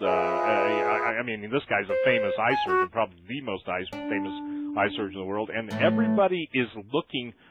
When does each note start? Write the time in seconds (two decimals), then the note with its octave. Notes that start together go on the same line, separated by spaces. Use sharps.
0.02 F4 G#4 B4 D#5 E5
1.89 C5
2.49 G#5
2.67 F#4
3.93 D4
5.71 A2 E3 A3